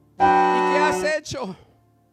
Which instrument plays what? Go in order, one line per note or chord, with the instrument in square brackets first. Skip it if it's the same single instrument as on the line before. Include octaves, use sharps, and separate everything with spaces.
[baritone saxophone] F#3 [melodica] D4 B4 F#5 [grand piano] G5